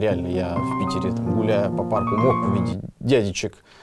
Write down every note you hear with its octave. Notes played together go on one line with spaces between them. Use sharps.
C3
F#3
C3 C6
C6
F#3
D#6
A#2
F3
A#2
F3
A#2 D#6
C#6
F3 C6
C#6
A#2